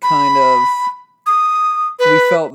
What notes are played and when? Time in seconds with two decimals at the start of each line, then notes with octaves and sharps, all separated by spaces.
0.03 B5
1.27 D#6
1.99 B4